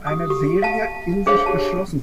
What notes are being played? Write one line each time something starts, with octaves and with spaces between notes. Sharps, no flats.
G4 D#6
G4
F5 A5
D4 G#4 C5 C#5 F5
G4 A5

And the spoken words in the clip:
eine Serie in sich geschlossen